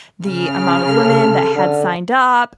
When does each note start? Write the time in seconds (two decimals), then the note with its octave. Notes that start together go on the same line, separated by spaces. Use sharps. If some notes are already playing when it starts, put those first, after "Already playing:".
0.24 C#3 F6
0.90 A4
1.55 D3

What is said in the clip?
the amount of women that had signed up.